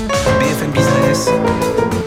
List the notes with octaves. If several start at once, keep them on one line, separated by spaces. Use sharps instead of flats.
C#5
A1 A2 E3 C5
A1 A2 E3 C5
C#5
C5
A1 A2 E3 B4
A#4
B4
A2 F3 A#3 A#4